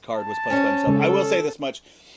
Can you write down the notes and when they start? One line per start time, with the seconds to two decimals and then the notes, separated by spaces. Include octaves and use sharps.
0.14 A5
0.50 C#4 C5 C#5
0.87 C#3 G#3 A4